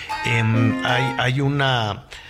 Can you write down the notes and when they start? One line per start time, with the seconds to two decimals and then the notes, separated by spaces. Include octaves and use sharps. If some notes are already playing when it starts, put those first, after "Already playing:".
0.09 D#4 A5 D#6 G6
0.28 E4
0.54 C4 D#5
0.69 F4
0.88 A#4 G#5